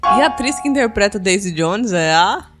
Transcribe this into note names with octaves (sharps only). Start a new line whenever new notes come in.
F5 F#5 G#5 C#6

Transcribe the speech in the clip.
E a atriz que interpreta Daisy Jones é a.